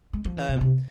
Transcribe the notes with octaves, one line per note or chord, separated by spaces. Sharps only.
G#3
F3
E3
C3
B2
C3